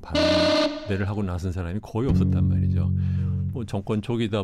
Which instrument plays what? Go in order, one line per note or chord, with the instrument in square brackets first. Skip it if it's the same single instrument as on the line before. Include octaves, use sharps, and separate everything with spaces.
[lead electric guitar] D4 D#4
[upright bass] F#2 C#3